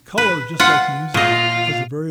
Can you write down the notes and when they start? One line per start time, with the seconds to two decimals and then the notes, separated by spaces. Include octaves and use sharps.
0.18 B4
0.60 F4 F#5
1.14 A#2 F4 D#5 F5